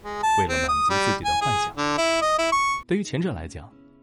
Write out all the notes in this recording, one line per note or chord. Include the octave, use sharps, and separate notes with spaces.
G#3
A5
C4
D#6
G3
G#5
G#4
D3
E4
D#5
E4
C#6